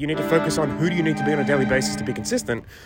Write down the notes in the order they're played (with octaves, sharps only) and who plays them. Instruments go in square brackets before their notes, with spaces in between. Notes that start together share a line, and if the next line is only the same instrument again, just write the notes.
[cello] D3 G#3 [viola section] G3 D4 E4
[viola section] G5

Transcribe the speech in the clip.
you need to focus on who do you need to be on a daily basis to be consistent